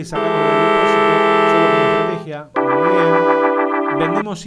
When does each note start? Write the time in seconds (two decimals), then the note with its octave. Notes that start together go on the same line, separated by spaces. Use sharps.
0.13 E3 G#3 G4 A4 E5 A5
2.56 D4 E4 G4 B4